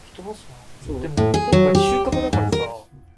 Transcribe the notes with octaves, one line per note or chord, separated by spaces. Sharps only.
A2
G#4
F#3
G4
D#4
G#2
A#4